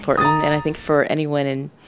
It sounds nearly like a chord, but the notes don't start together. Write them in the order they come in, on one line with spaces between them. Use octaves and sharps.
D#6 A6 A#5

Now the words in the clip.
important. And I think for anyone in,